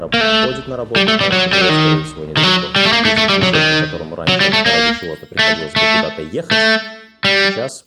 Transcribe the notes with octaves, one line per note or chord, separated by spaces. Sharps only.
A#3
A3
G3
A3
G3
F#3
G3
F#3
D#3
D#3
F#3
G3
A3
A#3
A3
A3
G3
F#3
D#3
F#3
G3
A3
A#3
A3
A3
A3
G3